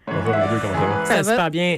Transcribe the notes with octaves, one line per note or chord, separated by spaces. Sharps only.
G#2 E3 C#5
F#5
E5
D5
G#2 E3 G#4
B4